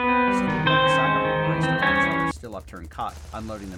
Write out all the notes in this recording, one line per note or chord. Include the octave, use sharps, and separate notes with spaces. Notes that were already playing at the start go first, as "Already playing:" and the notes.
Already playing: B3 B4
C4
G3
D#3
D#3 C4 C5
C#4
G#3
D#3
E3
C4
G3 C#4 C#5
E3